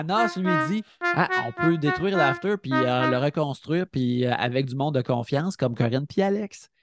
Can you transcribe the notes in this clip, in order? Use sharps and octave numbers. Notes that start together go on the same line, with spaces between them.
F4
D#4
F4
F#4
F4
F#4
F4
D#4
D#4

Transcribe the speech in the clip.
Anas lui dit ah, on peut détruire l'after puis euh, le reconstruire puis euh, avec du monde de confiance comme Corinne puis Alex.